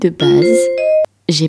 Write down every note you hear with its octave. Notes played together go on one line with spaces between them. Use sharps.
F4
C5
D#5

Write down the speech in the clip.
de base, j'ai